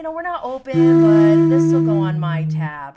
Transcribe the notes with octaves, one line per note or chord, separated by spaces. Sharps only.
D#3 E4